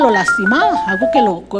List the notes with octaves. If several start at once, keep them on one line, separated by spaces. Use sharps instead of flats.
A#5
A#6
F6
F#6
F5
A5
G#6
E5
G#5